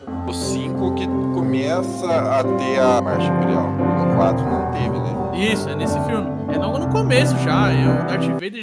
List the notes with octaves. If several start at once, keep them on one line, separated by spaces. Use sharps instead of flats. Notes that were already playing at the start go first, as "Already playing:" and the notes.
F2
C3 G3 C4
F2
C3 G3 C4
A2
G3 C4 F4
A2
G3 C4 F4
G2
D3 F3 C4
G2
D3 F3 C4
E1
E2 B2 G3
E1
E2 B2 G3
G1
F2 D3 A3 D4
G1
F2 D3 A3 D4
C2
C3 E3 B3 D4
C2
C3 E3 B3 D4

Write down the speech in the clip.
né? O 5 que começa a ter a Marcha Imperial. No 4 não teve, né? Isso, é nesse filme. É logo no começo já. É, o Darth Vader